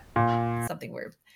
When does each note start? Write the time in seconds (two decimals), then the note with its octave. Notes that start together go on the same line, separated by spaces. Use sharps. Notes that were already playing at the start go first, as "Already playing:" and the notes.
0.16 A#2